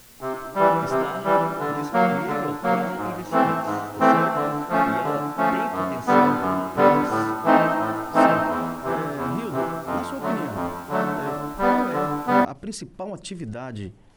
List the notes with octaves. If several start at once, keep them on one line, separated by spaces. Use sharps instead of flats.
C3
E3 G3
C3
E3 G3
D3
F#3 A#3
D3
F#3 A#3
G#2
E3 A3 C4
G#2
E3 A3 C4
D3
F3 A3 C#4
D3
F3 A3 C#4
F#2
D3 G3 B3
F#2
D3 G3 B3
A2
E3 A3 C4 D#4
A2
E3 A3 C4 D#4
E2
C3 E3
E2
C3 E3
F2
D3 F#3 A3
F2
D3 F#3 A3
D3
G3 B3
D3
G3 B3